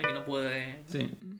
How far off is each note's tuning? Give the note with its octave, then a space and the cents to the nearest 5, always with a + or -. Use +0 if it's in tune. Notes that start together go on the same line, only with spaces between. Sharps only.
B4 +0 D5 +25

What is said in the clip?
Y que no puede. Sí,